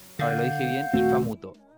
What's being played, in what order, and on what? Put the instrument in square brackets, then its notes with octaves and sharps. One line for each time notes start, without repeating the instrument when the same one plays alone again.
[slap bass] D3 [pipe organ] F5 F#5 G6
[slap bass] D#1 A3 C4 [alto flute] F#4